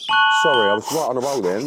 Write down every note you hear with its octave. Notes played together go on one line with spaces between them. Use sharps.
A5 C#6 F#6 F#7
G7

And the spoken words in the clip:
sorry, I was right on a roll then.